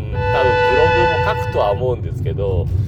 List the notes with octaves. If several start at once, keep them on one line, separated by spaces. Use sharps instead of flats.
B4 A5